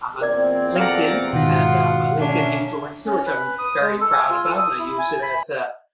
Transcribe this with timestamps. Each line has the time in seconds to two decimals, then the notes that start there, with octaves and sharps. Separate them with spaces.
0.21 E2 A#2 C4 A#4 D5 G#6
0.76 A4 D5 F5 F#5 A#5
1.33 G#2 B2 D#3 F4 F#4 F5 F#5
2.17 D3 A#3 C#4 D4 E5
3.06 C#4
3.26 B4
3.59 D#6
3.81 G#3
4.01 A4
4.13 G#5
4.30 F4
4.45 A4
4.58 D#6
4.79 E4
4.99 G#5
5.22 B5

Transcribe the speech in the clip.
I'm on LinkedIn and I'm a LinkedIn influencer, which I'm very proud about. And I use it as a